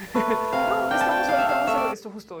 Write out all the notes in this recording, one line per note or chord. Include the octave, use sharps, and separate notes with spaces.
A3 B4
C3 F5
D4 G5
A5
G5
C3 F5
E5
F5
A3 E5
D5